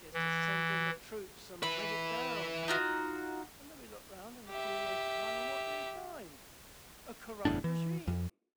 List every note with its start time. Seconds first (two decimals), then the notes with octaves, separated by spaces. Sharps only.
0.14 E3
1.63 E4 B4 B5
2.68 D#4 F4 F#4
4.49 G4 E5
7.45 F#1 E2 A2 D4
7.64 E3
8.08 F2